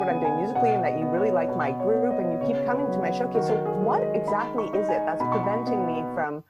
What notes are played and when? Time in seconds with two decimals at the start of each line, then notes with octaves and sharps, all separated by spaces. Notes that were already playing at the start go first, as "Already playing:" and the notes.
Already playing: C#3 F#5 G#5
0.10 B3
0.25 G#5
0.55 B2 F#5
0.86 D#5
1.02 B3
1.18 C#5
1.48 B2 B4
1.80 C#5
1.94 B3
2.10 D#5
2.41 C#3 C#5
2.72 B4
2.88 F#3
3.03 F#4
3.35 D#3 F#4
3.65 G#4
3.81 G#3
3.97 D#5
4.27 D#4 B5
4.58 C#6
4.73 D#4
4.89 G#5
5.20 B2 B5
5.32 C#6
5.44 B5
5.67 B3